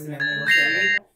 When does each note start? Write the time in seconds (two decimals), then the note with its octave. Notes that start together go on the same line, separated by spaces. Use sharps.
0.20 G#6 A6
0.47 G6 A#6 C7 F7
0.82 F7